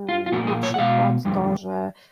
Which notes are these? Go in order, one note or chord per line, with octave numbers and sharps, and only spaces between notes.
F4
F4
A#2 F3 A#3 F#4
G#4
C#5
F#5
B2 G#3 F5
F2 D3 G3